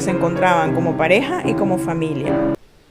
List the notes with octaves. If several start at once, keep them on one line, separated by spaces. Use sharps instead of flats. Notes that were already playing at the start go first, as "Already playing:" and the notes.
Already playing: E2 C#3 E3 B4
C5
C#5
C2 C3 D#3
D#2 C#3 E3
C#2 C#3 E3 D5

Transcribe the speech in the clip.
se encontraban como pareja y como familia.